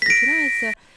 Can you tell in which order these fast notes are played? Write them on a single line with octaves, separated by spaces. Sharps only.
B6 A#6 D7